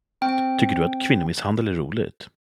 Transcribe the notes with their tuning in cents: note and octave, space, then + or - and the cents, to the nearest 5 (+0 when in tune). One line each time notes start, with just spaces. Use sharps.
C4 +0 G5 +0